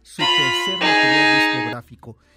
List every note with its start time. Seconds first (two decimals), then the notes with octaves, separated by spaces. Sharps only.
0.19 F4 B5
0.81 D#4 G#4